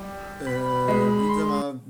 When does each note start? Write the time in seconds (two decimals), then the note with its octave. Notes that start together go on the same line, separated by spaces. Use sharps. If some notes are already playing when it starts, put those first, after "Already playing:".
Already playing: G3
0.47 B5
0.88 G#3
1.18 B5
1.29 C6